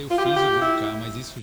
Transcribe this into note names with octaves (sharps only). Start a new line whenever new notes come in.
F4
G4
F4
G4
E4